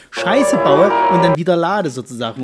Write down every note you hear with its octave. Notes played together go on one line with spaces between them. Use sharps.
A#2 C#5
D5
G3
C#5
A#2 E4
F#4
G3 G4
A#2 A#4
C#5
F#3
C#5
G4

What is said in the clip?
Scheiße baue und dann wieder lade sozusagen.